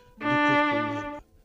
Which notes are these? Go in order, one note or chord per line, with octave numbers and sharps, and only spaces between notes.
D4